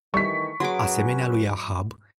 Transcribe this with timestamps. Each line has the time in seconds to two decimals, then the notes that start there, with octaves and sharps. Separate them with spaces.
0.14 D#3 E3 G3 A3 C#6 B6
0.60 F#2 F#3 C#4 G#4 B4 C6 D6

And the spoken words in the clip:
Asemenea lui Ahab,